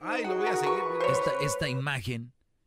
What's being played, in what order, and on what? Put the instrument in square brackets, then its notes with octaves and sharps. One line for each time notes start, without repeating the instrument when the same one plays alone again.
[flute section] D#4 C5
[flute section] F#4 G#4 [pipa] F#5
[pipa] A#4
[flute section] B4 [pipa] C#6
[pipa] C5 C#5